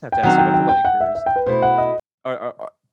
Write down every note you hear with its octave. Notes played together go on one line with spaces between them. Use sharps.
G5
D#3 F#3 C4 F#5
G5
G5
G5
F#5
E5
E5
G5
B4
B2 A3 E4 C5
F#5
D#5